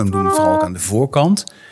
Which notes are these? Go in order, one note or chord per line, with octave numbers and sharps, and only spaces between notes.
G4
G4
D#4